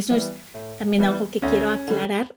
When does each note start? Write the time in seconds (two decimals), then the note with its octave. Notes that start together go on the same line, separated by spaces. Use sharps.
0.10 E3 G3 B3
0.54 A2
0.99 E3 G3 B3
1.42 D2 C#4
1.88 D3 G3